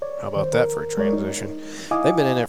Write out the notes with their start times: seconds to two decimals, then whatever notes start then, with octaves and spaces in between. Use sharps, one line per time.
0.02 C#5 D5
0.36 D#3 C5
0.53 A#4
0.97 G#3 A#4 C#5 D5
1.13 D#4
1.91 E4 D#5 F5 G#5 D6 D#6